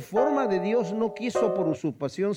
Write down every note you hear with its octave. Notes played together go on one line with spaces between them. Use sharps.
G#4 D5 D#5 F#5 A5
F#4 C5 D5 D#5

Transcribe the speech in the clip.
forma de Dios no quiso por usurpación